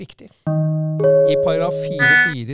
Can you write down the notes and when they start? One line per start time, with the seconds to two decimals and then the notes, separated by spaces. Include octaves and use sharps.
0.47 D#3
1.00 G#4 C#5
2.00 B3